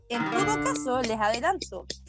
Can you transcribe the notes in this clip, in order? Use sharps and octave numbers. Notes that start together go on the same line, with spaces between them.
G#2
D#3
G3
A#3
D3